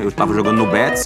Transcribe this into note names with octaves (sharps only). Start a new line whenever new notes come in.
E3
B1
D5
B4
B3
D#5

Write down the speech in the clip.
Eu estava jogando no Betis,